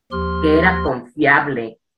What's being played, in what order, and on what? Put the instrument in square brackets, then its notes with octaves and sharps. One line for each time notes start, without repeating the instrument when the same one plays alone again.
[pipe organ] D#2 F3 G4 C6 F6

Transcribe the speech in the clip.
que era confiable,